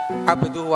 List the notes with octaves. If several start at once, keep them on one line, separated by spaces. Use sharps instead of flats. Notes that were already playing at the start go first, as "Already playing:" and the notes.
Already playing: F#5 A5
F#3 B3
C3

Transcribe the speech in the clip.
abduhu